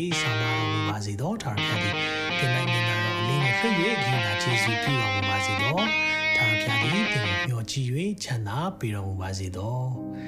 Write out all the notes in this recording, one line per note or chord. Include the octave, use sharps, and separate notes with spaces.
D#3
D#3
F3
D#3
F3
F3
G3
F3
G3
A#3
C4
C4
C#4
C#4
D#4
C#4
D#3
F3
G#3
F3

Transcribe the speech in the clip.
ဆောင်မတော်မူပါစေသော။ထာဝရဘုရားသည်သင်၌မျက်နာတော်အလင်းကိုလွှတ်၍ဂိယူနာယေရှုပြုတော်မူပါစေသော။ထာဝရဘုရားသည်သင်ကိုမျှော်ကြည့်၍ချမ်းသာပေးတော်မူပါစေသော။